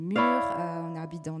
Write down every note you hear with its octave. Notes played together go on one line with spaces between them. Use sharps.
E4 C#5 D5 F5